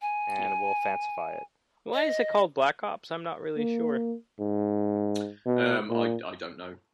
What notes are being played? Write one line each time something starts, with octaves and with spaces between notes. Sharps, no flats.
G#5
D#5
A#3
G#2
B2
A#2